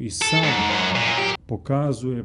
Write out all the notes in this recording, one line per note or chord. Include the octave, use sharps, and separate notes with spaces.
A4
G#2
F#2 F#3
A#2
G4